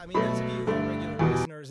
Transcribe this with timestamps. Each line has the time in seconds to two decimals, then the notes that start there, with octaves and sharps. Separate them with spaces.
0.14 B2 F#3 A3 B5
0.67 G2 D3 A3
1.19 E2 B2 G3